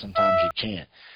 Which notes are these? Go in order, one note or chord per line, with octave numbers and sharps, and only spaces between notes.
E5